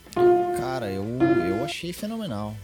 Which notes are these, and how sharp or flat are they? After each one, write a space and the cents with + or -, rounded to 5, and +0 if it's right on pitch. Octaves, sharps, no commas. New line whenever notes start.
F4 +20
F4 -20